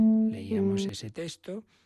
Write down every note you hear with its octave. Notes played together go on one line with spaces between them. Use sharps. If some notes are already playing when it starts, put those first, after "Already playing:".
Already playing: A3
A3
G3